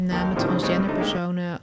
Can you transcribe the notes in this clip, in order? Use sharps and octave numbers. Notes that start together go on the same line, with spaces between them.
D#2 A4 A#4 G5
A2 C3 D#3 F3 G3
C#3
G3 G#3 C4 B4 C#5 G5
D3 A3 D#4
G#3 A#3 G4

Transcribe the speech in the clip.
name transgender personen